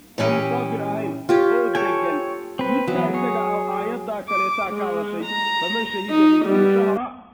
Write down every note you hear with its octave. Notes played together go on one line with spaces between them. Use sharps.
A#2 E3 C#4 G4 D#5
F4 G4 C#5
A4 C#5 G5 G#5
C4 B4
E3 F#3 B3
G#4 C#5
D6
G#3
A#5
D#4
G3 B3